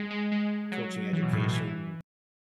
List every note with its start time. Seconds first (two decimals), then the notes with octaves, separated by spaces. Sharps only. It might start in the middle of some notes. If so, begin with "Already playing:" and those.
Already playing: G#3
0.11 G#3
0.32 G#3
0.72 F#3
1.13 E3
1.22 B2
1.33 A2
1.43 B2
1.53 E3